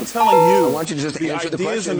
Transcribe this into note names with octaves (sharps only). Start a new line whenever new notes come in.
A5
A#5
B4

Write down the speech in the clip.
am telling you. I want you to just the answer the question.